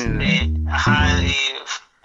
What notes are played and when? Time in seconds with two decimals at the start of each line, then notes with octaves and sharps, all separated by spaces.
0.06 D#1 D#2
0.25 E3 G3
0.41 D#2
0.86 A#2 G3 G#3 C4
0.98 C2 F2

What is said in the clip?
este, ajá, y,